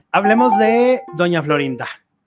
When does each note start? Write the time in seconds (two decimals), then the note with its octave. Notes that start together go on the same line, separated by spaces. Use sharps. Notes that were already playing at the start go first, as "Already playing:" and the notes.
0.24 F4 G5
0.38 A5
0.52 G5
0.65 A#4
1.08 F4
1.49 A#4